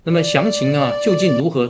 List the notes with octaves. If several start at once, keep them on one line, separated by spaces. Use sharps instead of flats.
D5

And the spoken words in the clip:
那么详情啊究竟如何？